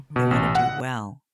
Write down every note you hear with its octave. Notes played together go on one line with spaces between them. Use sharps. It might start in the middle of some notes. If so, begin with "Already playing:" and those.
B2
A1
F#5